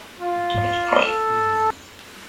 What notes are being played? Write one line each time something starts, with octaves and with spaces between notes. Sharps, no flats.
F4
A4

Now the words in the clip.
はい